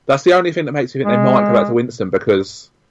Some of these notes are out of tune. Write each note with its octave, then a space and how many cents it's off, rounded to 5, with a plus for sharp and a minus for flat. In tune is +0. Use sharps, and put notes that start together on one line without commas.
G#3 -15